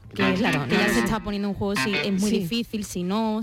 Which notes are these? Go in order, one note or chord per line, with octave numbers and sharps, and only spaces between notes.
C3
C3
A#2
C3
D3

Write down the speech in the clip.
Que, claro, que ya se está poniendo en juego si es muy difícil, si no,